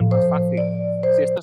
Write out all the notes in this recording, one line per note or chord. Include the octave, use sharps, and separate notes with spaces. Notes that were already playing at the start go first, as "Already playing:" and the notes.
Already playing: A2 F3
C5
D5
C5